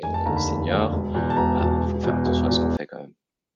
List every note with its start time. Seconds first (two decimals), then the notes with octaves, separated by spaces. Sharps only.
0.03 F1 G#5
0.14 A5
0.26 D#2 D3 A#5
0.36 B5
0.47 F1
0.70 D#2 D3
0.92 E1
1.14 E2 B2
1.30 A5
1.37 E1 A#5
1.59 E2 B2 A5
1.81 E1
2.03 E2 B2
2.26 E1
2.48 E2 B2